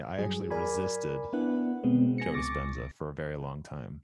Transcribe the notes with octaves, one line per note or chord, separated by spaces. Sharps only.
G2 F#3 G#4
A#4 D5 G#5 B5
B3 D4 E4 B4 F#5
B2 G#3 B3 C4
G#5 A#6 C#7
C#2 C#6 D6 A6 A#6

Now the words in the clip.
I actually resisted Joe Dispenza for a very long time.